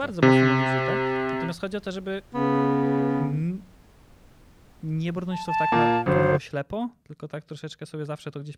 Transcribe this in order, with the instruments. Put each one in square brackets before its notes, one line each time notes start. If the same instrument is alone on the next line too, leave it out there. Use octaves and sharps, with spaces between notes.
[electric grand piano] C3
[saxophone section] C#3 B3
[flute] A5
A5
[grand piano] A#2 A#3
[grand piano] G1 F#3 [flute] C5